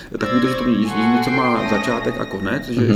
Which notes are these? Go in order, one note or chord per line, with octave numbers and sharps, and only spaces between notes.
C5 D5 E6 G#6 A#6
C#6
F#4 A4 F#5 G#5 C6 C#6
A4 G5 C6 C7
A3 C#4 D#6 A#6
A#6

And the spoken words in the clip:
takový to, že to že něco má začátek a konec, že, mm-hmm.